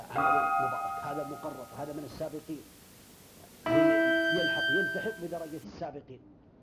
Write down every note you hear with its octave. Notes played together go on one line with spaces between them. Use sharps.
F5 G5 D#6 F6
E4 G6